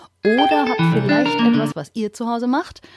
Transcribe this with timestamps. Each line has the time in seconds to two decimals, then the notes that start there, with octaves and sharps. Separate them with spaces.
0.25 G#4
0.39 G5
0.51 A4
0.67 A4
0.79 E3
0.92 C2
1.09 D4
1.26 A#4
1.39 A#3
1.54 D3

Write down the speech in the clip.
oder habt vielleicht etwas, was ihr zu Hause macht,